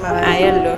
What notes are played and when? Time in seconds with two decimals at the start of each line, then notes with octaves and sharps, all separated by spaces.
0.10 G#4
0.26 F#4
0.43 F#4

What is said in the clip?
à elle. Là.